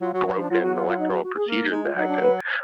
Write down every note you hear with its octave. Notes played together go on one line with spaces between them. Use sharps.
F#3 F4
F#3 F#4
F#3
F3 D4
F#3 F4
F#4
F4
F4
D#4
F#4
F#4
G#4
A#3
D#4
G#3 D#4
F4
F#3 D#4
D4
B4